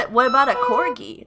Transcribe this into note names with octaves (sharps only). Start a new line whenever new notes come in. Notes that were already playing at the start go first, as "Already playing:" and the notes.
E6
B4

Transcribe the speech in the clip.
it. What about a corgi?